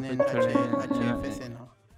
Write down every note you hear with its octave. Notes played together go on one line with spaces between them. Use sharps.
C#5
C5
C#4
C#4
C#4